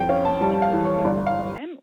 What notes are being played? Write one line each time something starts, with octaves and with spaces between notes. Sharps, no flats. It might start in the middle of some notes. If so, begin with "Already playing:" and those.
Already playing: F2 G5
C#4 F5
A5
G3 A5
F5
E3
C#5
G1 D5
F5